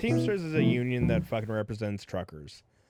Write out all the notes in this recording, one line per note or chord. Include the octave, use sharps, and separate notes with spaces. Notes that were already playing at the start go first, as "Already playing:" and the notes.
B2 B3 E4
C3 F3 A3 E4
D2 D3 F3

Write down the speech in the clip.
Teamsters is a union that fucking represents truckers.